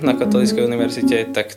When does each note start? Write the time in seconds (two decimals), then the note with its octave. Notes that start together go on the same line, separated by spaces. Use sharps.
0.06 C#4
0.24 G#3
0.43 A3
0.79 C#4
1.02 C#4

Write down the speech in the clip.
na Katolíckej univerzite, tak